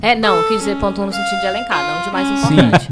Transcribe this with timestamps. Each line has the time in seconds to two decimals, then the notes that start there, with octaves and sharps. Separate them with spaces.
0.22 A4
0.62 C#4
1.12 F5
1.71 F4
2.14 C#4